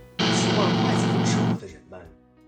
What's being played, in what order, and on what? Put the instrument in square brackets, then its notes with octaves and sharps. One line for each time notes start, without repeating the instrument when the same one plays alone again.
[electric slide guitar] A#2 E3 F#3 A3